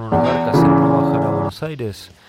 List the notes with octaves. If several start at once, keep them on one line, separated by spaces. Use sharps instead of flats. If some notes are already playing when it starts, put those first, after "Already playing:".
E2
C#3 E3